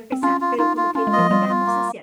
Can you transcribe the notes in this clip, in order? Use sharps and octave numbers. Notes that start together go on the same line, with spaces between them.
C4
C#4 F4
F4
D#4 F4
F4
C#4 F4
G#3
D#5
F3
G3 F4
F4
A#3